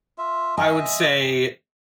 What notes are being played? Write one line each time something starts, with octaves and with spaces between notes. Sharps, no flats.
F4 E5
D#5 E5 G#5